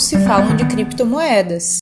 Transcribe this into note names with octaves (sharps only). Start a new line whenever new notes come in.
G3
B3
B3
D#3
B3